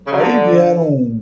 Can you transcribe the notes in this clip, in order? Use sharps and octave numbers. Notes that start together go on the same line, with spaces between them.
C#3
F#3
D3